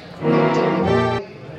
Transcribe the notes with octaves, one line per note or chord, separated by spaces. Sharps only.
D#3 E3 F#3 A#3 C4
F2 A#2 G4 A4 G5